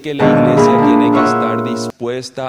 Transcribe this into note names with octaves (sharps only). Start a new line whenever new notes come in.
E2 G#2 B2 D3 D#3 F3
A#2 F3 E4 G#4 A#5 B5
D3 D4
E4 F4 C#5 E5 F#5